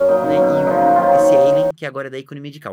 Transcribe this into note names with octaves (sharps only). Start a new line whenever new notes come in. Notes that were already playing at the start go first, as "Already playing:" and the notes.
Already playing: F#2 C#4
A#2 F#3 D#4
D#4
B2 F#3
A#2 F3 D#4
D#4
D#3 F#3 F4